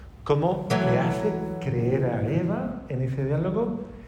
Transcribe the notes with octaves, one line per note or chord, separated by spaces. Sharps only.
E3 F#3 A3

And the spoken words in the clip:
Cómo le hace creer a Eva en ese diálogo